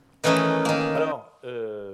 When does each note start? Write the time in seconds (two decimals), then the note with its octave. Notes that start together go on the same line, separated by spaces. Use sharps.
0.24 D#3 E3 A3 C#4 D#4
0.65 D#3 A#3